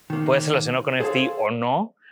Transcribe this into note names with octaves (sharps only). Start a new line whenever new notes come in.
D#3 A#3
G#4 A4 C5 C#5 F5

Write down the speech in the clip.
Puede ser relacionado con NFT o no,